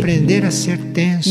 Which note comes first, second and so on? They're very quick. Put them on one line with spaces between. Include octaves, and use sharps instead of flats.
C3 G#3 E3 C4 D#4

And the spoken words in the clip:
aprender a ser tenso.